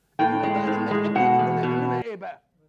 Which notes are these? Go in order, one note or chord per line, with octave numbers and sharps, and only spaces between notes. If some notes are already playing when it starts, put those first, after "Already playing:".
A2 G5
G#3
A2
G#3
B2 F#5
E2
B2